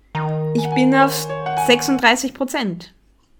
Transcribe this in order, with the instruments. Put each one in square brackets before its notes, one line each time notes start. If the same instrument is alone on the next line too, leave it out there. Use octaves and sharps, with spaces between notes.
[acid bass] D#3 [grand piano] A#5
[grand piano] G#5
F#5
G#5
C#5
C5
C#5
F#5
G#5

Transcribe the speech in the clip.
Ich bin auf 36 Prozent.